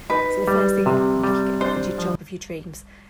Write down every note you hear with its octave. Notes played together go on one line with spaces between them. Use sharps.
D#4 B4
G3
C3
G3
D4 C5
F3